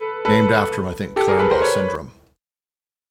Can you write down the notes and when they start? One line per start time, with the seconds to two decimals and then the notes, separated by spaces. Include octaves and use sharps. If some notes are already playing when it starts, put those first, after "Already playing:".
Already playing: A4 B4
0.25 A4 B4
1.16 G4 A4
1.28 G#4 A#4
1.39 A4 B4
1.51 A#4 C5
1.62 B4 C#5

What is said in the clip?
named after him, I think, Clérambault syndrome.